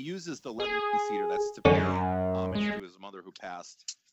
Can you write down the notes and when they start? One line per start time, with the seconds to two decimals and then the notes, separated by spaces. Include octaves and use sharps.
0.60 G#4
1.65 F#2 D3 C#4
2.55 G#3